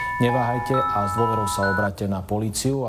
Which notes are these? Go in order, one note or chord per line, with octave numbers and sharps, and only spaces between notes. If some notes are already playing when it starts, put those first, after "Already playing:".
Already playing: B5 A6 C#7
G#5
E6
B5
F#6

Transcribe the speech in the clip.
neváhajte a s dôverou sa obráte na políciu.